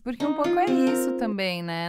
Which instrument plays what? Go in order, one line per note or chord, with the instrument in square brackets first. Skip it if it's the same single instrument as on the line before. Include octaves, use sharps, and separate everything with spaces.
[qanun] D#4
F4
C4
A#4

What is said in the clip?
Porque um pouco é isso também, né?